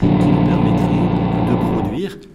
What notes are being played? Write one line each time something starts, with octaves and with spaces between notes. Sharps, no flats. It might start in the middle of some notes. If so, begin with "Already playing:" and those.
A#1 F#2 D3 F#3